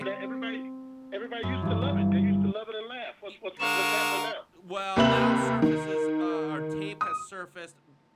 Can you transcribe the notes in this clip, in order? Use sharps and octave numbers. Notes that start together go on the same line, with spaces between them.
C4
F#2
G2 E3
G1
D3 G#3 A#4 F5 C#6 E7
D#2 C3 B4 E5 E7 F#7
D#3
D#6